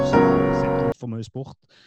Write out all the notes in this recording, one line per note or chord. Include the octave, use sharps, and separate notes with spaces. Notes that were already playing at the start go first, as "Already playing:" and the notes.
Already playing: C#2 C#3 F#3 B3 C#5
C#2 C#3 F#3 B3 A#4